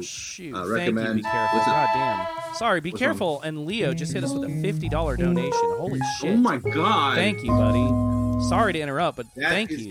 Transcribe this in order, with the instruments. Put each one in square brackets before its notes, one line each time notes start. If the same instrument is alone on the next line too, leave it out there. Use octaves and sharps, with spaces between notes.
[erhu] E4 [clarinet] A5
[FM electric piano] E3
C3
C#4
D#3
A1
F3
B4
A#4
C3
G#5
[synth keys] A2 G#4 C#7
B1 G#2 B3 D#5 C6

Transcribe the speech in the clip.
shoot! uh, Thank you. Be careful. God damn. Sorry. Be What's careful. And Leo just hit us with a fifty dollar donation. Holy shit! Oh my god! Thank you, buddy. Sorry to interrupt, but That thank is you.